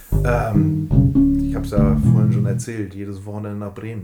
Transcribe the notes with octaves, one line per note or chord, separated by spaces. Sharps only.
G1
G2 D#3
F#1 B1 G2 C#3
D1 C#4
G#1 D2
G#2 B2 D3 E3